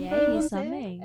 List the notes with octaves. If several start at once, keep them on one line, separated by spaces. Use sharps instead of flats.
D4 D#4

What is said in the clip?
E é e isso, você, amém.